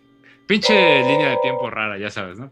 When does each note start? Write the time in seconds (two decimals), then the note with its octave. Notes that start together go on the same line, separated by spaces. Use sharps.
0.63 B4 C5 D5 G5 A#5 B5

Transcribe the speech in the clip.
pinche línea de tiempo rara, ya sabes, ¿no?